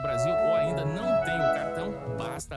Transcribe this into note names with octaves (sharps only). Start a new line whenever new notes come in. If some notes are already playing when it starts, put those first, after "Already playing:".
Already playing: E5
F#3
A3
C#2
C#3
F#3
C#3 E5
E3 F#5
G#3 E5
E2
C#3
E3
C#3